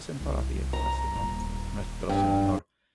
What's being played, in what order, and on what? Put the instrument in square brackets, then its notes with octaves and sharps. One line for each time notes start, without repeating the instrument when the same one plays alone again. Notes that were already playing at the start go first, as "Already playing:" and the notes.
[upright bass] C2
[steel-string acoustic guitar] A#5
[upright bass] D#1 A#3
[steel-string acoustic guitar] G2